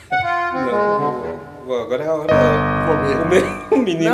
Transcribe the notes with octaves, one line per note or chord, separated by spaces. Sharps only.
F#5
F4
C4
G#3
D3
E2
G1 D#5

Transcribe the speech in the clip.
Não, eu agora é a hora. Comer. O, me- o menino.